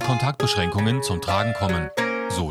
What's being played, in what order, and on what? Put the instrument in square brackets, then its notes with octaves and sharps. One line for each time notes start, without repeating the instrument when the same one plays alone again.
[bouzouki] F4 G#4
G#4
C#3
D5 E5 F5
F#3
A#3 C#4 A#4 C5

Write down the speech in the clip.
Kontaktbeschränkungen zum Tragen kommen, so